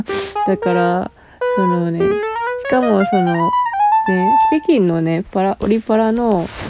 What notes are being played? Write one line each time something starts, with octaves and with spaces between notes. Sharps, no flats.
G4
G#4
A#4
B4
G4
G#4
A4
A#4
B4
C#5
D#5
F5
F#5
G5
A#5
B5
B5
A#5
G5
G#5
A5
A5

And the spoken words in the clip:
だからそのねしかもそのね北京のねパラオリパラの